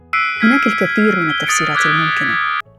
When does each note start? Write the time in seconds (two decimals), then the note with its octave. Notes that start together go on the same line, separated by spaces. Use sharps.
0.13 E6 F#6 B6 C7 D7 D#7
0.41 F6 G#6 B6
1.30 G7
1.47 D#6 A6 C#7 D7
1.75 D6 F#6 G#6 B6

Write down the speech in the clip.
هناك الكثير من التفسيرات الممكنة.